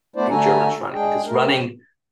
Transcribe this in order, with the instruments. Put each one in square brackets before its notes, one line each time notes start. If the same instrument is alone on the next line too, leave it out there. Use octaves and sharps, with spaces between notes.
[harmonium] A3 B3 D4 E4 C5 D5
D3 A3 F#4 A4 G#5 A#5
G#3 D4 G#4 G5
A3 A#4
G5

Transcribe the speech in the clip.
endurance running because running,